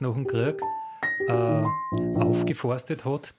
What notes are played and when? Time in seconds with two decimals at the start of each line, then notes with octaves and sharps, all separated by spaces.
0.25 G4
0.62 A5
1.03 A#6
1.20 G4
1.33 F#4
1.48 D#3
1.65 C6
1.92 A#1
2.15 A#1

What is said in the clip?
nach dem Krieg äh, aufgeforstet hat.